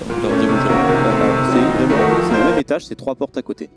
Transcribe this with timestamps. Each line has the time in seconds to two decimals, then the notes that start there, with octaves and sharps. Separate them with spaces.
0.10 A#2
0.29 A3 C#4
0.49 C3
0.69 D#3 A#3 C#4 F#4
0.89 C3
1.09 D#3 A3 C4
1.29 C3
1.49 F#3 C4 D#4
1.69 D#2
1.89 D#3 A3 D#4 F#4
2.10 F3
2.30 A#3 F4 C5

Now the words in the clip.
leur dire où j'allais. Alors, c'est vraiment, c'est le même étage, c'est trois portes à côté.